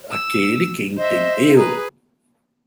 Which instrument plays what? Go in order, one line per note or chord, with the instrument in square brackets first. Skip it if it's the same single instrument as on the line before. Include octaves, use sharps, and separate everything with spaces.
[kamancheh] E6
[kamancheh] C5 E5 [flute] D#5
[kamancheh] G#4 B4 [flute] A#5